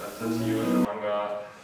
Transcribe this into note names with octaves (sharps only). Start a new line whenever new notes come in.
A#2 E4
C#4 E4
F#3 B3 D#4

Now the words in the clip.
Also satirische Manga,